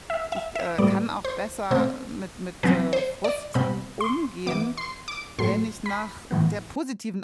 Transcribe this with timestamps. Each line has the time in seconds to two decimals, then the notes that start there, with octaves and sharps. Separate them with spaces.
0.10 E5
0.32 E5
0.55 E5
0.78 A2 G3 B3 D5
1.25 C5
1.71 B2 A3 C4 C5
2.63 B2 F#3 C4 B4
2.93 C5
3.24 D5
3.54 B2 G3 C4 B5
4.01 C6
4.46 E3 B3 D6
4.77 C6
5.08 D6
5.39 A2 F#3 A3 C6
5.86 B5
6.31 A2 E3 B3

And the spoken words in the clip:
ich äh, kann auch besser mit, mit äh, Frust umgehen, wenn ich nach der positiven